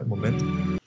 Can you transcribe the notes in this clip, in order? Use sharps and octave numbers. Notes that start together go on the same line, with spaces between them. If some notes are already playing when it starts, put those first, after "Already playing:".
E2 D3 F#3 D6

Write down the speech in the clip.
Im Moment.